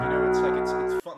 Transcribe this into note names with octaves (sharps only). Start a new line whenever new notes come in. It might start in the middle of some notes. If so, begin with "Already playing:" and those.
Already playing: B1 B2